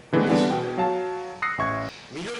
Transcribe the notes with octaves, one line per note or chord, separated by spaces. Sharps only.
D3 E3 G#3 A3 B3 C4
D3 E3 G3 B3 C4 D4
B2 G5
F#3 F5 A5
D#6 E6 F#6 A#6 C7 C#7
A1 E5 C#6 G#6